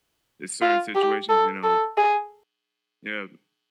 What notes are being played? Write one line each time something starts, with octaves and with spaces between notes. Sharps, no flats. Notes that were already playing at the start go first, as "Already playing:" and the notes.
F4
G4
A4
A4
G#4